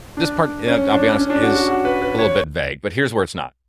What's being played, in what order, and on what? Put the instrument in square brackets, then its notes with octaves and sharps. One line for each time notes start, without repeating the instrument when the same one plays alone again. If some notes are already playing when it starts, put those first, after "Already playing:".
[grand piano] D4
C#4
D4
C#4
D4
F#4
F#4
F#4
B4
B4
C#5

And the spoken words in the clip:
This part, I'll be honest, is a little bit vague, but here's where it's not.